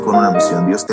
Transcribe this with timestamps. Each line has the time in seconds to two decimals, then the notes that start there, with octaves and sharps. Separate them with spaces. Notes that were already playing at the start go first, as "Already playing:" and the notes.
Already playing: G2 G3 A#3
0.13 F4 F5
0.35 D#4 D#5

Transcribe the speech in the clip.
con una misión. Dios te